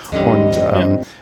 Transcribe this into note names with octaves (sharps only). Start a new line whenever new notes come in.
E2 G2 D3 D#3 G3 C#4 D#5
G#2 F3 C4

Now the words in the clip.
Und ähm, ja.